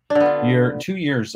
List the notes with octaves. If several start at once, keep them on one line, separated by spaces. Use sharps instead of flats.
D4
D3
B3
F4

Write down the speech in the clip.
year, two years.